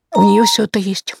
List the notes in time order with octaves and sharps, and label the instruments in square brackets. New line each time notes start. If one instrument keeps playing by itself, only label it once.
[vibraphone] A#5